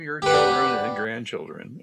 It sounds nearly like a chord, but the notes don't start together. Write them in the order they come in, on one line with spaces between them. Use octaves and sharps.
G4 B4 F#5 D4